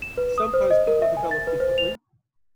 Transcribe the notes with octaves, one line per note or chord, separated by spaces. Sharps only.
E7
B4
D#6
C5
D#5
A#4
E5
G#5
A6
B4
C5
F7